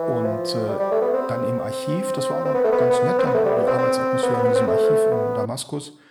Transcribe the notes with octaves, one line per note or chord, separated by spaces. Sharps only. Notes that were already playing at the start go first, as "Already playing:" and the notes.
Already playing: E3
F3
G3
G3
A3
B3
C4
C4
B3
A3
B3
B3
C4
B3
A3
G3
B3
C4
C4
B3
B3
B3
C4
A3
B3